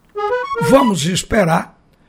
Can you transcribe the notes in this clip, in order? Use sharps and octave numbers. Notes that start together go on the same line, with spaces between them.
G#4
B4
C#6
A#4
B5